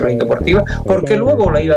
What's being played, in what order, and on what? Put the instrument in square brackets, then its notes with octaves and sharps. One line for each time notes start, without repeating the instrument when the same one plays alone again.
[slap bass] A#2
D2
F1
D#1
G2
C#3
G#2
D1
E2